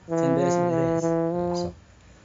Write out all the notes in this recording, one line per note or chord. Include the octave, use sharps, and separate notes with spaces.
E3
F3
E3
E3
F3